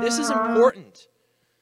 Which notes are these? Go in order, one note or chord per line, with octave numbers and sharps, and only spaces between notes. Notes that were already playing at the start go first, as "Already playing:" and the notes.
Already playing: A#3
A3
A#3